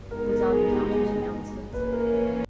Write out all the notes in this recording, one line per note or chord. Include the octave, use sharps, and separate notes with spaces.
B2 G#3 B3 D#4 A#4
A#4
G#4
G4
G#4
E3 A#3 C#4 B4
A#4
B4